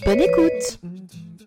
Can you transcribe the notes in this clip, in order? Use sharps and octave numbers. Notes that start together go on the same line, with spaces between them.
C#5
B4 D#5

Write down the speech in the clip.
Bonne écoute